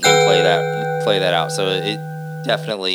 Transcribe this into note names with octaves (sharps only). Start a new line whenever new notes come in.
D#3 B4 G5 F#6 G6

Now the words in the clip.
him play that play that out. So it definitely